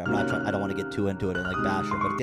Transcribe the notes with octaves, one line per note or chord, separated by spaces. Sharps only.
C3 D#3 A#3 C#4 F#4 F6
F#6
F6
F#6
F6
C3 D#3 G#3 D#6
C6
C#6